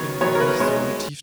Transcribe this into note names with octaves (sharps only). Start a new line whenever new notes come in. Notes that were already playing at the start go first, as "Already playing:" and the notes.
Already playing: D#3 F#3 B3 C#5
D#3 F#3 B3 C#5
A#4
B4
B2 G#3 C#5